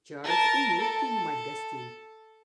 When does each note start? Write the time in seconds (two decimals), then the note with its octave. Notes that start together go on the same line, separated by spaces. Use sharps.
0.24 A#4 A5
0.80 A4